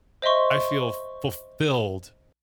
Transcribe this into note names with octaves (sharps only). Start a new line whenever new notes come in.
C5 D#5 E5 C6 C#6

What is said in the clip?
i feel fulfilled